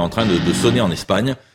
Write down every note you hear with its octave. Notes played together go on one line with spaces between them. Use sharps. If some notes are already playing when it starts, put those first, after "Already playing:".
F#2 A#2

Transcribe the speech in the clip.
en train de, sonner en Espagne.